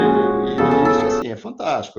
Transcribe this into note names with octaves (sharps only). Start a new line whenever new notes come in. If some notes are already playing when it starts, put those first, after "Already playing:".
Already playing: A#2 F3 G#3 C#4 F#4 G#4
E2 C#3 F3 A4
A4
A4
A4